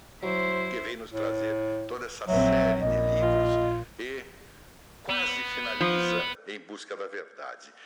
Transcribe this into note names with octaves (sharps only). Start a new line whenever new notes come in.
F#3 E4 C5
A2
A#1 F#3 C4 E5
A#1 A#2 D#5
F4
B3
F3